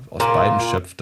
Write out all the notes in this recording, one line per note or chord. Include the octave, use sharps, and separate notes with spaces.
A#2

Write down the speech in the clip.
aus beidem schöpft,